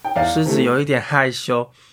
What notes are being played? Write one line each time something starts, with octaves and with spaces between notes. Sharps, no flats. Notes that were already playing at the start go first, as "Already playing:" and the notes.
G5
E2 D5 F5
C3 E3 A3